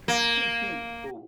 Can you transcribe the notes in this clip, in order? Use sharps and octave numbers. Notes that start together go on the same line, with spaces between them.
A#3